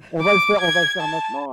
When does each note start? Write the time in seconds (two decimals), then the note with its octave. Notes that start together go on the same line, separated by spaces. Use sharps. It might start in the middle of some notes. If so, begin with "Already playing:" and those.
0.21 D6
0.61 G#6
1.00 A5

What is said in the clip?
On va le faire, on va le faire maintenant.